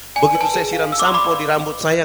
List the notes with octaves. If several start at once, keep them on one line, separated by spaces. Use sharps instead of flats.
D5 G#5
B4
A5
G#4
F5
F5 E6
D6
C6
D5 B5 D6
F5
F5
B4